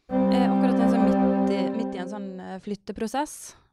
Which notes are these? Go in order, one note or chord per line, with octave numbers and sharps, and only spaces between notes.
G3 C4